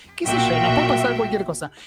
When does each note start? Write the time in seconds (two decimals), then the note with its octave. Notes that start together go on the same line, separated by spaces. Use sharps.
0.25 B1 A#2 F#4 E5 G5